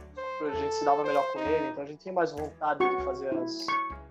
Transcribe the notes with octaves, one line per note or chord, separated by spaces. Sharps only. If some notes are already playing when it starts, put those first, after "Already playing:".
C5
A4
C5
D#4
F#4 C#6
E4
C#6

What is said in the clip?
a gente se dava melhor com ele, então a gente tinha mais vontade de fazer as,